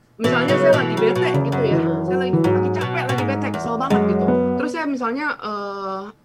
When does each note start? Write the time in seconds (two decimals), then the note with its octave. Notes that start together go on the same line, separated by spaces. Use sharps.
0.24 B2 E3 B3
0.48 C#3 F#3
0.73 B2 E3
0.97 C#3 F#3
1.15 B2
1.34 E2 C#3
1.52 F#2
1.64 F#3
1.71 E3
2.08 F#3
2.33 E3
2.44 G#2 F#3
2.81 B2
3.09 B2
3.18 G#2
3.54 E2
3.90 F#2 G#3
4.28 B3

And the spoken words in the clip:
Misalnya saya lagi bete gitu ya, Heeh. saya lagi lagi capek, lagi bete, kesel banget gitu. Terus saya misalnya eh,